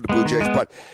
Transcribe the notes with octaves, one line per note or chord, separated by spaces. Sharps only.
G#3 B3
D#3
G#3 B3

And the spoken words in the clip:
the Blue Jays, but